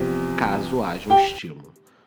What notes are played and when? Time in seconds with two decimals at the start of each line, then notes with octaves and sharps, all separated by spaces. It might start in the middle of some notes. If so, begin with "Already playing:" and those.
Already playing: E2 C3 F3
1.10 G4 G5